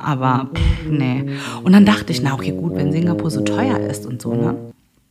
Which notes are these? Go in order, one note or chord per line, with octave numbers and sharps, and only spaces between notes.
C#3
E3
D#3
C#3
A#2
G#2
B2
F#2
F#2
G#2
G#2
A#2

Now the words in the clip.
Aber pff, nee. Und dann dachte ich, na okay, gut, wenn Singapur so teuer ist und so, ne?